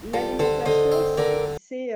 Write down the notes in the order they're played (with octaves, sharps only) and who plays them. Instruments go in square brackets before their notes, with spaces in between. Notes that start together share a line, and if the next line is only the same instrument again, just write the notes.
[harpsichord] G3 [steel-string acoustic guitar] F4 A4
[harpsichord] D3 [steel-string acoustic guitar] A4 C5
[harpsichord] D3 [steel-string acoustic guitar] C5 D#5
[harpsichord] C4
[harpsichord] D3 [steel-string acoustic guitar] A#4 D5